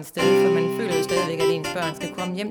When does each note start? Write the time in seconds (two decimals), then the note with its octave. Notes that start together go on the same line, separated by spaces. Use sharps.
0.18 C3 G3 C4 D4 F4
0.91 E4 G4
1.09 G4
1.16 D4 F4
1.40 E4 G4
1.64 D4 F4
1.82 E4
2.01 D4
2.18 D4